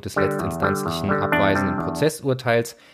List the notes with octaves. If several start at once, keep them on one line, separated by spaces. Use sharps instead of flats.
D3 G3
E2
D3 G3
E2
D3 G3
E2 D4
C3 G3
E2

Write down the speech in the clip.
des letztinstanzlichen abweisenden Prozessurteils